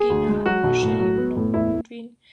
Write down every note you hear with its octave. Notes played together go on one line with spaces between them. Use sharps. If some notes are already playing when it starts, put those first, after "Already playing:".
Already playing: G#4
D2
G#3
F#3 F#4
B1
A2
F#3
B3
A2
E2 E4